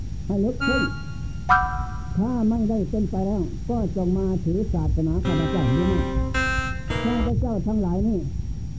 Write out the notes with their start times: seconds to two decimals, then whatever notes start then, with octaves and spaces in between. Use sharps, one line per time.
0.61 C#4 F6
1.49 F#5 B5 D6 E6 F6 G6
5.25 G3 C4
6.34 C4
6.90 A#3 D#4 B4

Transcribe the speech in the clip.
ให้ลึกซึ้งถ้าไม่ได้เป็นไปแล้ว ก็จงมาถือศาสนาข้าพเจ้าดีมากข้าพเจ้าทั้งหลายนี่